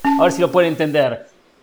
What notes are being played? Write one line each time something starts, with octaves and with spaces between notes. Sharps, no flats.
C#4 A5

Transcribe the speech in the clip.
A ver si lo pueden entender.